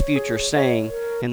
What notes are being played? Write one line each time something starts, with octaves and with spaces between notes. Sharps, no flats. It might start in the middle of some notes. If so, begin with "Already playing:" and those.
Already playing: C#5
G#4
C#5 D#5
D#5
A#4